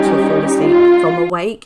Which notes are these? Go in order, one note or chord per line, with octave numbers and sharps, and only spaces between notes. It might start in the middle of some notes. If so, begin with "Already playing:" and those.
Already playing: G3 C#4 D#4 G4
F4